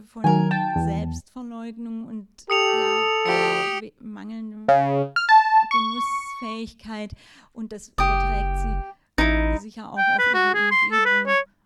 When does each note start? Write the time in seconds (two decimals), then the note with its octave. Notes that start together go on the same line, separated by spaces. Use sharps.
0.24 D#3 F#3 A#4 G#5
0.51 G5 A5
0.76 E2
2.50 G4 A4 D#6 C#7 F7
3.26 D2 F3 G4 C#7
4.68 C#3
5.16 F6
5.29 A5
5.71 C#6
7.98 F#1 G4 D#6
9.18 A1 D#4 E4
9.97 G5
10.19 B4
10.34 F#4
10.54 G#4
10.71 C6
10.92 A4
11.05 B4
11.27 C#5